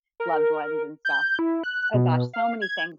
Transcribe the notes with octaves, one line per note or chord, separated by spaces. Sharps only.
A#4
G6
E4
F#6
B2
F5
G#6